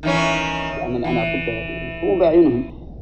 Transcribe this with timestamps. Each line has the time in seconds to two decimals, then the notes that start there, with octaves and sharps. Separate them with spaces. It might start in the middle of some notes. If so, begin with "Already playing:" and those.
0.03 D#3 E3 C#4
1.04 E3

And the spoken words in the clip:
لأن الآن الأطباء يشوفون بأعينهم